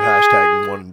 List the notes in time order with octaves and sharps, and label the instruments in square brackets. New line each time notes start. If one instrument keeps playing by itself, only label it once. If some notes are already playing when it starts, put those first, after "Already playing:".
Already playing: [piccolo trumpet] G#4